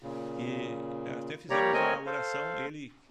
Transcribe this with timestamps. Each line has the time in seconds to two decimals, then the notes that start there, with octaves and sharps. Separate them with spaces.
0.03 A#2 C#3
1.50 G3 A#3 G4 C#5 D5 A#5
1.74 A3 C4 A#4 C#5 D#5 G#5
2.06 A4 C5 F5